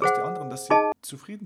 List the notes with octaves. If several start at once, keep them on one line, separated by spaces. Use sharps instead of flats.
G#4 C5 F#5
D#4 G#4 D#5 A5